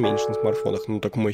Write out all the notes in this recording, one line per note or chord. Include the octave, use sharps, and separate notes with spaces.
F#4 A4 D5 G#5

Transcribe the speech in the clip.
меньше на смартфонах. Ну, так мы